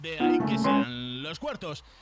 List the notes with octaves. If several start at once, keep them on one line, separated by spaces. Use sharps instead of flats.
B3 D#4 F4 F#5
C#3 A3 A#3
G#3 C#4 B4 C#5 G5 C6